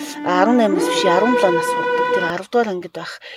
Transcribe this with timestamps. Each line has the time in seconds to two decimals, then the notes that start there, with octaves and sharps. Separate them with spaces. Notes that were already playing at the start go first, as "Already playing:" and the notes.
Already playing: D4
0.79 B4
1.66 B4